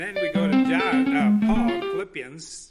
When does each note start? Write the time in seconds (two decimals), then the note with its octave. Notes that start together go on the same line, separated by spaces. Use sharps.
0.16 D5
0.35 G3
0.52 C4
0.65 C4
0.80 A4
0.92 C4
1.06 C#4
1.20 G#3
1.42 A3
1.56 A#3
1.68 F4
1.82 G4